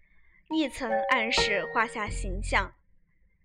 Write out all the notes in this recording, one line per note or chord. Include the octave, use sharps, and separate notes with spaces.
A#5 F#7
C#5 G5 A6
E3 A#4
F1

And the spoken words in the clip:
一层暗示画下形象。